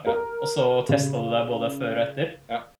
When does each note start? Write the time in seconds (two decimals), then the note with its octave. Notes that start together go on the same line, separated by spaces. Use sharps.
0.07 A#4
0.89 C#3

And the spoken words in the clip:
Ja. Og så testa du deg både før og etter. Ja.